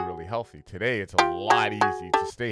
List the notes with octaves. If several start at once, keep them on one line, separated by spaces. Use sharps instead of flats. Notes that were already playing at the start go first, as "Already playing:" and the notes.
Already playing: F#4 G#4
F4 G4
F#4 G#4
F#4 G#4
G4 A4